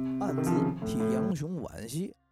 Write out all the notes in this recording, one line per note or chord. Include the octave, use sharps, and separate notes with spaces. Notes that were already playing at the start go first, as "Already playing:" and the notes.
Already playing: C3
C3
D#3
F3
C#3
A2
A2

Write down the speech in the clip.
暗自替杨雄惋惜。